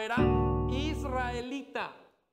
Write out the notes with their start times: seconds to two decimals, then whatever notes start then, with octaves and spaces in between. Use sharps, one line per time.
0.17 C2 G#2 D3 A#3 D4 F#4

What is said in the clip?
era israelita